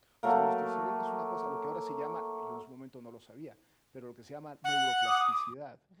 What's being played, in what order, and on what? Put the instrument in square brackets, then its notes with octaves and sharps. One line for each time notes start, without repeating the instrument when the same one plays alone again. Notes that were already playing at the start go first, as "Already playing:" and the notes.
[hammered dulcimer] F#3 A3 A#3
[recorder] F#5
[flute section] D6 D#6